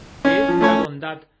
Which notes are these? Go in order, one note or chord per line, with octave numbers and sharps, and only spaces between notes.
C#4
F3
A3 C#4 C#5